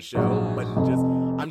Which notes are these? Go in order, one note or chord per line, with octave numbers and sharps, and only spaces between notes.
A#1 G#2 F#3
F1 F2 C3